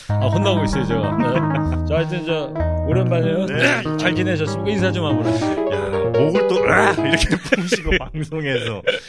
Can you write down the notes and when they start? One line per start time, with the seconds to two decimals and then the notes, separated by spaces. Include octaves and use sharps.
0.09 G#2 D#4
0.22 E4
0.33 D#4
0.42 G3 E4
0.57 D#4
0.73 D#3 C#4
0.91 C#4
1.03 G#2 D#4
1.12 E4
1.20 D#4
1.34 D#3 E4
1.43 D#4
1.50 C#4
1.57 D#4
1.66 E2
1.97 D#3
2.29 D#3
2.55 E4
2.59 E2 D#4
2.92 B2
3.23 G3
3.54 B2
3.85 D#3 D#4
4.16 G#2
4.47 G3 C#4
4.79 G#2
5.10 A#2 D#4
5.25 C#4 E4
5.41 G3 D#4 G4
5.57 E4 G#4
5.67 C#5
5.72 G3 G#4 B4
5.93 A#4 C#5
6.04 A#2
6.14 A#4 C#5
6.35 G3 G#4 B4
6.56 G#4 B4
6.66 G#2
6.76 G4 A#4
6.97 G#2 E4 G#4